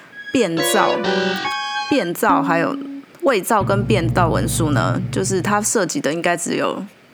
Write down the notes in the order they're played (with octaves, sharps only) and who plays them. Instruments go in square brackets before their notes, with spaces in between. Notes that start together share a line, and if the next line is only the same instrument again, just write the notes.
[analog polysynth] G#6
[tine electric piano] F4 B6 [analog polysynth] B4 D5 [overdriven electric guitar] C#5
[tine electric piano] F#3 G3 [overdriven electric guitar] F#4 G5
[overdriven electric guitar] G#5 [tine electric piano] C#6 [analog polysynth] G6
[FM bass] C#4
[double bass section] B1 [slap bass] A#2 C#3 A3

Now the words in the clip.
变造、变造还有伪造跟变造文书呢，就是他涉及的应该只有